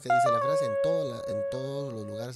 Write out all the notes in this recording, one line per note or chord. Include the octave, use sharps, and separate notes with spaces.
F5
D5
C#5